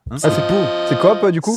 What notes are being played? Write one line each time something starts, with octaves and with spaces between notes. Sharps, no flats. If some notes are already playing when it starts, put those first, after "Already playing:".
F3 D#5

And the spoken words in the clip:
Hein Ah, c'est beau. C'est coop, euh, du coup?